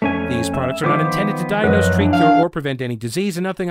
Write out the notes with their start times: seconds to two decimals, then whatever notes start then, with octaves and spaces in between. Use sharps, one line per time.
0.02 F2 A3 C#4 G#5
0.54 E5
0.84 D#3 F3 B3 F4 C5 D6
1.64 F#2 F3 B4 C#5 D#5 F#5
1.97 E3 D4
2.13 F5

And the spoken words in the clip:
These products are not intended to diagnose, treat, cure, or prevent any disease, and nothing